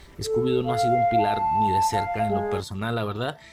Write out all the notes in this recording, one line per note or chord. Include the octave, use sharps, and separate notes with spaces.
A4
F5
A5
F5
G#3